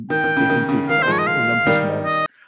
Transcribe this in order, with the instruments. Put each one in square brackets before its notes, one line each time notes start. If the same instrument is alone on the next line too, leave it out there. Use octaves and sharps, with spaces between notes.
[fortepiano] D#3 [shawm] G5
[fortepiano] D#3
C#3
D#3
C#3
[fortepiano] D#3 [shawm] F5
[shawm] C5
[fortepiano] F3 G#3 [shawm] C#5
[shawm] D#5
F5
[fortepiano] D#3 G3
[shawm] D#5